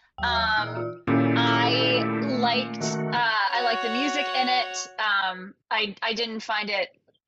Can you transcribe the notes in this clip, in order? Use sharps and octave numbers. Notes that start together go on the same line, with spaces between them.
D#2 F#3 E5 G5
E6
A#2 E3 D#4 F6
F4
A#2 D#3 C#4 E4 G4 A4
A3
D#3 A3 F#4
F#4 C#5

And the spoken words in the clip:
Um I liked uh I liked the music in it. Um I I didn't find it